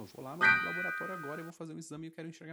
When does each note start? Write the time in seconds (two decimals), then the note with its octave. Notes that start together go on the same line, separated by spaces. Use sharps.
0.41 D#6 F#6 G6 A#6 B6 D7